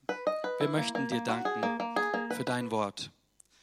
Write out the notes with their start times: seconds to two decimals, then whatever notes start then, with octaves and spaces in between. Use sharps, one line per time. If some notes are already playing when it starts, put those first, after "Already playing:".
0.09 B4
0.27 D#5
0.44 B4
0.61 E4
0.78 A#3
0.95 A#3
1.12 A#3
1.28 F#4
1.45 G#4
1.63 A#3
1.80 A#3
1.96 G#4
2.14 A#3
2.30 B4
2.47 B4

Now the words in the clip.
wir möchten dir danken für dein Wort.